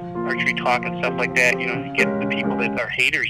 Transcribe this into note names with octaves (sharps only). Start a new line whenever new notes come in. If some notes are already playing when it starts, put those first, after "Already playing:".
Already playing: F3
A#3 F4
F3
A#3 F4
F3
C4 G4
F3
C4 G4
C#3
G#3 C#4 G4 A#4
C#3
G#3 C#4 G4 A#4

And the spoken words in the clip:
archery talk and stuff like that, you know, you get the people that are haters